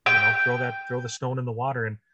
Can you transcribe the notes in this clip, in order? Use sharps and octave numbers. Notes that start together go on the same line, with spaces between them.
G5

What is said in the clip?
You know, throw that throw the stone in the water and